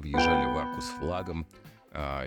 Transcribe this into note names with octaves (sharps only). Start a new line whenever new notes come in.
B3 G5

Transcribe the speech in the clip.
въезжали в арку с флагом, а,